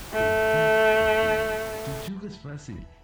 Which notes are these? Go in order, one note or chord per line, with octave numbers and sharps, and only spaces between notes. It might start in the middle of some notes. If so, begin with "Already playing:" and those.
A3